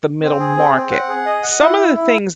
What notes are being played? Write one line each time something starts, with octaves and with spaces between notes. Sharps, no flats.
C4
G#4
C4
C4
F#5
G#4
D#5
F#5
E4
E4
E4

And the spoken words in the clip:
the middle market. some of the things